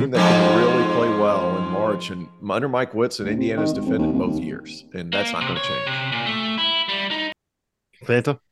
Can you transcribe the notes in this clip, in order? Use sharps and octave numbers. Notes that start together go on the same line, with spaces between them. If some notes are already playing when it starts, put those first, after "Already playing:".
F2 G#2 F3
D2
C3
D#3
G#1
F2
D#2
C2
D#2
A#3
C3
C#5
C3
A#2
A3
E4
G3
D#4